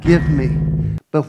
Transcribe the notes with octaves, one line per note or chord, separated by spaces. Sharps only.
G#1 C#2 G#2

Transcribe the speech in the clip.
give me. But